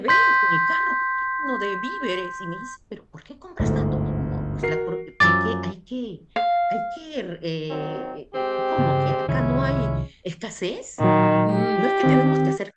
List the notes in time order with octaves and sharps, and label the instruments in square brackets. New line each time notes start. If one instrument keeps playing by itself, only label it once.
[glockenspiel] C6 G6 B6
[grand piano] G1 D2 G#2
F#4 A#4 C7
[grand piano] F#2 F3 E6 [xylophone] D6 A6
[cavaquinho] F5
[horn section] D#3 F#3 C4
G#3 C4 G4
[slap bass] G2 C#3
[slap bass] C2 D#3 F3 [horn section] G#3 C#4 E4
[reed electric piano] A#2 F#3 [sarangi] D#3
[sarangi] G4
[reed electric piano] D#3 C4